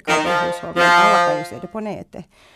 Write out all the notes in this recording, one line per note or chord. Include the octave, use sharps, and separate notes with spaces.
D#3
F3
F3